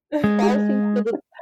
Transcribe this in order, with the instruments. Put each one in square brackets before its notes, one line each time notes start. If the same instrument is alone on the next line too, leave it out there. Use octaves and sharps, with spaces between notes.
[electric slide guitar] G#3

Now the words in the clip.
Qual o sentido?